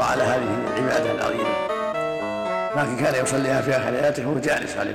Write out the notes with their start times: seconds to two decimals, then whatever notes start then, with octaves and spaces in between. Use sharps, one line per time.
0.16 G#2 D#5
0.42 F#3 E5
0.67 A3 D#5
0.82 E5
0.92 D#3 D#5
1.05 D5
1.18 G#2
1.37 C#5
1.44 F#3 D5
1.69 A3 D#5
1.94 D#3 E5
2.19 G#2
2.45 F#3
2.70 A3
2.96 F3 E5
3.21 D3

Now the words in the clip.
على هذه العبادة العظيمة. لكن كان يصليها في آخر حياته وهو جالس عليه